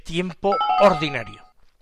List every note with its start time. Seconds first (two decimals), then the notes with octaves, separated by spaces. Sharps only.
0.52 E6
0.61 G#5
0.69 F#5
0.78 D#6